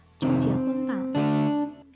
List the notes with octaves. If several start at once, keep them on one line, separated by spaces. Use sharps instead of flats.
F2 C3 D#3 C4
D3 A3 D4